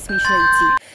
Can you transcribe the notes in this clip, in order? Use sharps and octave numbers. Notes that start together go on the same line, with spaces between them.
G6
C6 A6
G6
C6